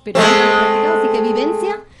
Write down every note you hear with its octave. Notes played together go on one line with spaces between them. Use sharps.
G#3 A3 C4